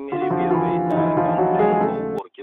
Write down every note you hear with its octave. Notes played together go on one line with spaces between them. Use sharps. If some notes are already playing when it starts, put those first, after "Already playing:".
D3 F4
F#4
F3 F4
D#2
F4
E3 E4
F3
D#4
D#2 E3 E4
F3 F4
D3
F#3 F#4
D#2
G#3 G#4
G#4
C#3 A3 A4